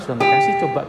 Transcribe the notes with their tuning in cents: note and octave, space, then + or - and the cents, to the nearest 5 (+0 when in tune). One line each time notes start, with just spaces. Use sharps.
G4 +15